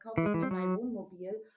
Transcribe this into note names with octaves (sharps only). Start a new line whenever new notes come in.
E3
G#3
E3
C4
F#3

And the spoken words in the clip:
kaufe ich mir mein Wohnmobil